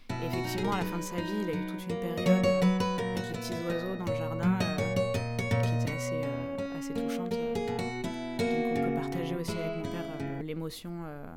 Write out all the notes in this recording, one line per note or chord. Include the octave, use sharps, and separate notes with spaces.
B2 E4
F#4
D#4
G#4
A#4
G#4
F#3 B4
D#4
F#3
A#3
D#5
F#3 C#5
C#5
F#3 B4
B4
A#2 A#4
F#4
B3 E4
E4
A#2 D#5
A#2 C#5
F#3
D#5
A#2 C#5
C#5
A#2 D#5
C#5
A#2
D#5
B2 C#5
C#4
C#4
A#3
A#3 A#4
G#4
B2
F#4
B2 E4
A#3 F#4
C#3
E3
G#3 E4
C#3 E4
C#3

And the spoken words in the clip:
Et effectivement, à la fin de sa vie, il a eu toute une période avec les petits oiseaux dans le jardin qui était assez, assez touchante. Donc on peut partager aussi avec mon père l'émotion